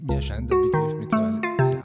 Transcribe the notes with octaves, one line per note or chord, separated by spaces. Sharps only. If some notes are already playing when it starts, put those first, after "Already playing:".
C#2
F#4
D#3
A3
F4
C3